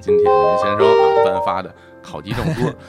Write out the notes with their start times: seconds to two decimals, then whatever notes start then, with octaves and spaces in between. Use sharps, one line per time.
0.08 G#4
0.26 C5 G5
0.43 D#5
0.62 D6
0.80 G4 A#4
0.99 G5
1.16 D5
1.35 A#5